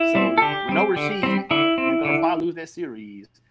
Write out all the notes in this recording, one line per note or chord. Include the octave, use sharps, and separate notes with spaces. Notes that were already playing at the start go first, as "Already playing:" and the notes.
Already playing: E4
G3 C4
A4
D3 G4
G3 C4
D3
G3 C4
D3 E4
C4
D3